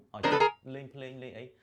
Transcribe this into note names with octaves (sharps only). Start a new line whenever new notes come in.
F3 G#3 B3 D4 A#4 C5
A4 B4
G#4 A#4